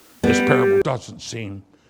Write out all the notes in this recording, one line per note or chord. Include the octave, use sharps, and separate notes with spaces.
G3 B3